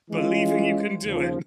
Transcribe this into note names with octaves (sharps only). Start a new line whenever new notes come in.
E3 G#3 C#4 F4
D#2 C#3 F3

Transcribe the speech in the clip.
believing you can do it.